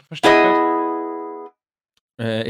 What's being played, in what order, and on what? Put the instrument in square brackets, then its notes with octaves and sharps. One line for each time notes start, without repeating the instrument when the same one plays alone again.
[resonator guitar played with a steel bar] B3 E4 G#4 D#5